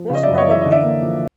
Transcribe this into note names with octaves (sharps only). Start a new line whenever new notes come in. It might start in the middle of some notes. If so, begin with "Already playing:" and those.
Already playing: F3
C#3 D#5
F#2 D5 E5
C#5 D#5
E3 E5
D3 D#5
D5 E5
A#3
F3